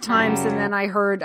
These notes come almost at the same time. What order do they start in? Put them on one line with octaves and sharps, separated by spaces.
G3 F#2 A2 C#3 F#3